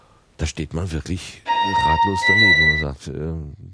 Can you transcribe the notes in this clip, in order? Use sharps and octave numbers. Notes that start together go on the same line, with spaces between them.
A#5
B6